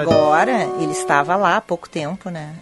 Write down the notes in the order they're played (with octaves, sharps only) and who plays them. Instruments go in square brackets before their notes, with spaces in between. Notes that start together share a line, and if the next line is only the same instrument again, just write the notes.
[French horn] F#4 [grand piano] D5 [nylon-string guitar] D#5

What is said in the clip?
agora ele estava lá há pouco tempo, né?